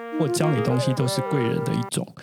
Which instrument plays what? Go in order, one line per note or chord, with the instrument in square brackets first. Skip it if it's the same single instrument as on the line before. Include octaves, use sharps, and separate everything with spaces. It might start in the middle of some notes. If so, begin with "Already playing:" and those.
Already playing: [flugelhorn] A#3
[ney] D#4
F4
[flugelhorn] A#3 [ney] F4
[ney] G#4
[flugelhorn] G#3 [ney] A#4
[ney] D5
C5
[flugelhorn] G3 [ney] A#4
[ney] D5
C5
A#4
[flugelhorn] G3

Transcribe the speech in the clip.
或教你东西都是贵人的一种，